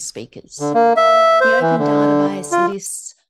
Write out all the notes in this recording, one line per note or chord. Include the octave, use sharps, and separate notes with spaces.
D3
A#3
E5
C5
E3
D3
F4